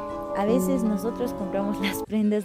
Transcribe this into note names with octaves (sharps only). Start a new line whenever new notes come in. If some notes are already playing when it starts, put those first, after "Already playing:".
Already playing: G#3 D4
E3
D4
F#3 G#3
C#4
G#4
E4
C#3
E3
E4
A3